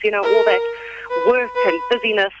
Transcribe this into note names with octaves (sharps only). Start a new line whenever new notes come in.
A#4
B4
B4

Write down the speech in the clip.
you know, all that work and busyness